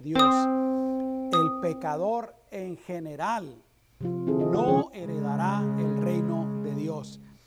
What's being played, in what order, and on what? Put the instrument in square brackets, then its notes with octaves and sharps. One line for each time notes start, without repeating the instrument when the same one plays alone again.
[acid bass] C4 [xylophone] C5 D#6
[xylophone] D#6
[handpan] C3 F3 F4
C4 E4 G#4 A4
F4 G#4 D#5
D#3 G#3 F4 F#5
C#3 F3 C#4 G#4 C#5
[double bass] C#3 G#3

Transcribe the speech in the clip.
Dios. El pecador en general no heredará el reino de Dios.